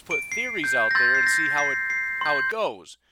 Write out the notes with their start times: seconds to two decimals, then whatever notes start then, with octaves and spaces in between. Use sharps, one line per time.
0.11 D7
0.32 C7
0.64 G6
0.91 A#6
0.95 C6 E6 G6 A6
1.15 C7
1.27 A#6
1.58 C7
1.90 C7
2.21 C6 G6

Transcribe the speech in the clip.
put theories out there and see how it how it goes.